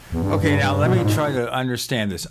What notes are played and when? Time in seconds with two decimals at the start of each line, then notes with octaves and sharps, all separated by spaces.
0.12 E2
0.22 G2
0.42 G2
0.63 G2
0.84 B2
0.93 A#2
1.03 G#2